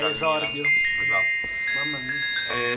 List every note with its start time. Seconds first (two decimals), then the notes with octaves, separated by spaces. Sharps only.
0.02 F7
0.23 D#7
0.44 C#7
0.65 C7
0.85 A#6
1.68 G#6
2.09 G#6
2.22 G#6
2.36 G6
2.50 C#6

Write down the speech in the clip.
esordio. Milan. Esatto. Mamma mia. E